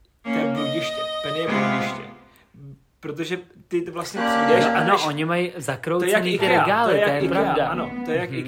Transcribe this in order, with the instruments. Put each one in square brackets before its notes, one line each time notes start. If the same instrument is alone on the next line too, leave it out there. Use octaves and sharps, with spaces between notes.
[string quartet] A#3 C#4
D#5
C3 G#3 B3 E4 F4
[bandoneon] A#3 [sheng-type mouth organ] C#4 G4 F#6 [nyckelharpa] D5 A5
[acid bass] A2 [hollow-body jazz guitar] A#4 E5 A5
[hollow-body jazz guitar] A4 B4
[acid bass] A1 [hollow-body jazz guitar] D#3 C#4
[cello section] B3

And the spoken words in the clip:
to je bludiště. Penny je bludiště. Protože ty vlastně přijdeš jo, ano, než... oni mají zakroucený ty regály, to je, to je Ikea, pravda. Ano, to je jak mm-hmm.